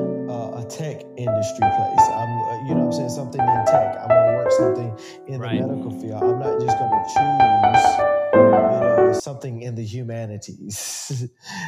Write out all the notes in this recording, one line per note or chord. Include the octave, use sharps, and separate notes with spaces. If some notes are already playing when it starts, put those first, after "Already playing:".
Already playing: C3 F#3 A3 D4 D5
E5
G5
A5
E3 B3 D4
G5
A5
G5
E5
F#5
E5
D5
C5
E4
F#4
A2 F#3 C4
F#4
A4
G5
A5
G5
G5
F#5
G5
F#5
D5
A2 G3 B3 C5
F#5
E5
D5
F#4